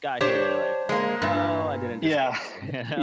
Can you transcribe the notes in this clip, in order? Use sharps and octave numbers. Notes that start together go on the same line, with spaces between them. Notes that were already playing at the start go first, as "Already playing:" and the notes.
D4 G4 C5 C#5
G#3 A#3
G2 A#2